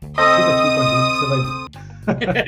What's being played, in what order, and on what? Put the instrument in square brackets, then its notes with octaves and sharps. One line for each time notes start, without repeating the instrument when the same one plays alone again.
[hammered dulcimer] C4 A4 C5 [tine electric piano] D#5 [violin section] D#6